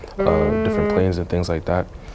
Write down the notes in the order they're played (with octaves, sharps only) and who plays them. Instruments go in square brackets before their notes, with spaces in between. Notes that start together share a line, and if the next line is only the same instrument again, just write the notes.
[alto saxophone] G3
G#3
A3
G#3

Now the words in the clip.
uh, different planes and things like that.